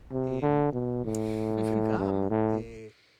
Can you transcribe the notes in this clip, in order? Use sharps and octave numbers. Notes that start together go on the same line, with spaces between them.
C3
D3
B2
A2
G2
A2